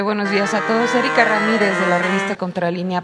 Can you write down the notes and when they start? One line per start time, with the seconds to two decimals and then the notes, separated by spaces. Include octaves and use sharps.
0.24 E3 G4
0.32 G#4
0.42 D#3 A4
0.52 G#4
0.61 G4
0.79 B4
0.97 C5
1.15 D#5
1.34 E3 E5
1.46 D5
1.52 D#5
1.60 E3
1.71 F3 D#5
1.80 D5
1.89 C5
2.02 G#3
2.07 G3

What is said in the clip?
Buenos días a todos. Erika Ramírez, de la revista Contralínea.